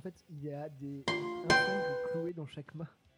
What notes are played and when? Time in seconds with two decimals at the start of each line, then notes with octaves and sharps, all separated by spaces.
1.08 F4 C6
1.50 B4 G5 C6